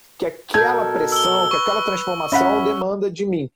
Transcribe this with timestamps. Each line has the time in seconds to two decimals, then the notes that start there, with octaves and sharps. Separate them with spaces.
0.54 B2 A4 A#4 A5 G6 G#6
1.12 E6 G7
1.51 B4 C#6
2.32 F#2 C#4 E5 F#5 B5 B6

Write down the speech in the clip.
que aquela pressão, que aquela transformação demanda de mim.